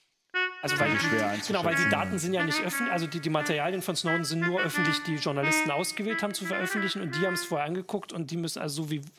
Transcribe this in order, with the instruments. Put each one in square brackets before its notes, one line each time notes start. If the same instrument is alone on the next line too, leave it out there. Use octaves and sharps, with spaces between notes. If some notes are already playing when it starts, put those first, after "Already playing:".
[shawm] F#4
F#4
F4
D#4
C#4
D4
C#4
D4
D4
D#4
C#4
D4
E4
F4
F#4
D4
D#4
E4
E4
F4
F#4
G4
E4
F4